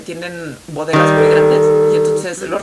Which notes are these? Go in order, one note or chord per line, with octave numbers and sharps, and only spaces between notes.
D#3 G3
A4